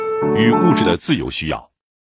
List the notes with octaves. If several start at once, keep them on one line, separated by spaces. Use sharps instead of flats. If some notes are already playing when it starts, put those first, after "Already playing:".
Already playing: A4 A5
D3 F#3 A3
D3 F#3 A3 A4 A5